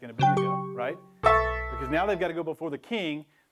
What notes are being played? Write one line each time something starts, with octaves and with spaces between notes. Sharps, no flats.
C#3 F#3 G5
G4 C#6
B1 A4 E5 C#6 A6